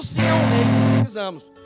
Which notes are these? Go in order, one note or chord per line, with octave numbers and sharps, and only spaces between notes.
A2 C4